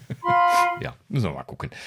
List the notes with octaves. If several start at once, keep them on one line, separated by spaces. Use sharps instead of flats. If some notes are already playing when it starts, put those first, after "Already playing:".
F4 B5 C6